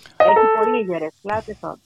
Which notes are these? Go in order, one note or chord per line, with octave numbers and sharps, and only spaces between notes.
D#5
A#5
A4